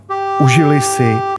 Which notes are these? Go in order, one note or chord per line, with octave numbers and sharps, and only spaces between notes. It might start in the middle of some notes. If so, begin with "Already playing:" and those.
G4